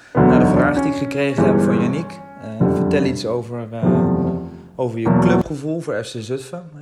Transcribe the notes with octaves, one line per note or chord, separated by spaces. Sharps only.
E1 D2 D3 F#3 B3
D#4
D4
C#4
G1 G2 E3 G#3
F#1 F2 D3 G3
F#1 E2 C3 F3 A3
E2 B2 F#3 A#3